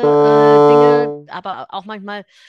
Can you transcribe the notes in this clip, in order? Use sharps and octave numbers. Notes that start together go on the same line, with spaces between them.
D3